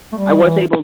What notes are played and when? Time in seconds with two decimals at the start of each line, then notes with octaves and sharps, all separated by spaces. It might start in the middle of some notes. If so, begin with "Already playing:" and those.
0.12 A3
0.17 G3
0.44 E3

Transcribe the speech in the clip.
I was able